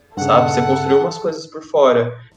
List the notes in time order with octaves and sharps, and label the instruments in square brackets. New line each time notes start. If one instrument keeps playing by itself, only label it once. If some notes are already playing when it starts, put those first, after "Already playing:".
[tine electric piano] G2 C#3 [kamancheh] A4 [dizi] F#5